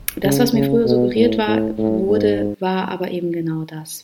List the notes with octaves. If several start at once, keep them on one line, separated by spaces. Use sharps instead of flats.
C#3
C#3
B2
A2
A2
A2
G#2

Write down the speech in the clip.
das, was mir früher suggeriert war, wurde, war aber eben genau das.